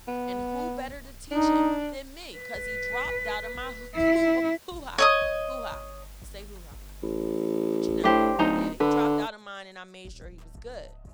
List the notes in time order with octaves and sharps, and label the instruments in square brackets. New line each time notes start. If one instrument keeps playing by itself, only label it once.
[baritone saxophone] B3
[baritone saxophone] D4 [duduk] D#4
[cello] B4
E4
[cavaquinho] C#5 D#5 D#6
[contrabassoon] A1
[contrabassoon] A2 [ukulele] D4 G4 C5
[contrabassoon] D1 [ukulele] D#4 C5 A#5
[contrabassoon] D3 [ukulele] B4